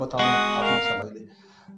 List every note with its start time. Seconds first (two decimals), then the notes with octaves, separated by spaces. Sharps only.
0.19 G#3 F#4 F#5 D#6
0.62 A#4 F5